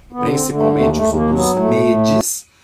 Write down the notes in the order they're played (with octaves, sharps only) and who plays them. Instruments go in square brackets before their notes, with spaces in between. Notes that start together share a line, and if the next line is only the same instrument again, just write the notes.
[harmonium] B3
D3
C4
D3
A3
D#2 A3
A3
D#2
A#3
F#3
B3
A2 A3
A2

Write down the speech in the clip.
principalmente os Odus Medes,